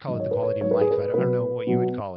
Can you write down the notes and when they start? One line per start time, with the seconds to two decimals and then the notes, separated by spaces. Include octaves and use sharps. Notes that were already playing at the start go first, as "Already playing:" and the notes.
0.08 G#2 D#3 F#3 D#5
0.20 C#5
0.31 B4
0.43 C#5
0.61 G#2 F#3 C#5
0.71 B4
0.81 G#4
0.91 B4
1.14 B2 F#3 B4
1.67 B2 F#3